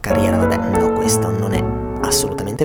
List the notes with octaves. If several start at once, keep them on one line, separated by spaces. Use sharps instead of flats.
F#1 C#5
B4
F#1
A4
A2
B1
C#3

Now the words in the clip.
carriera, vabbè, no, questo non è assolutamente